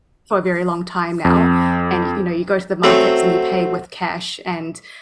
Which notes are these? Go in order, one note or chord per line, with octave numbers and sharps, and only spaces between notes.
F2
F#3 A3 C4